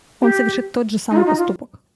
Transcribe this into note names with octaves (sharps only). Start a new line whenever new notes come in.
G4
D#4
F4
D#4
F4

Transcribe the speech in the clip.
он совершит тот же самый поступок.